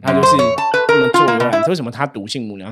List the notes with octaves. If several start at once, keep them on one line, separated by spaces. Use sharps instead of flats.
F#2
C5
C#5
A5
B4
A#4
F4
A#3
B2
E4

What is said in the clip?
他就是他们坐游览车，为什么他笃信母娘？